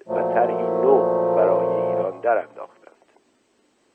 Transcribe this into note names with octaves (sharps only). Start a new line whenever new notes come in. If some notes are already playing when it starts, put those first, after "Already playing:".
A#2 F3 F#3 A3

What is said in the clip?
و طرحی نو برای ایران در انداختند.